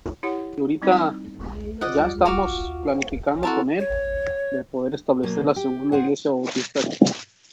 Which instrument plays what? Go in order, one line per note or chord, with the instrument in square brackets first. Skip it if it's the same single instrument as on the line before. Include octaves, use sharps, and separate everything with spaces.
[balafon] E4 G4 C#5 F#5
G3 C4 D#4 E4
[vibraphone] F4 [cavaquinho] D5 D#5 F#5
[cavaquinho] F#4 F5 D6
[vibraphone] C4 E4 A4 [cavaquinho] F#4 A#4 A5
[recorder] C#5
[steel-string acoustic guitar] B2 F#3 A#3 C#4
G4
C4 G#4 F#5